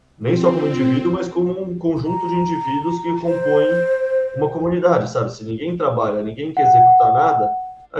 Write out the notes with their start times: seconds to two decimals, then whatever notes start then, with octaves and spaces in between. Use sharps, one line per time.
0.23 C4 F4
2.07 A#5
3.27 C5
6.57 F#5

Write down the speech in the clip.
nem só como indivíduo, mas como um conjunto de indivíduos que compõem uma comunidade, sabe? Se ninguém trabalha, ninguém quer executar nada, a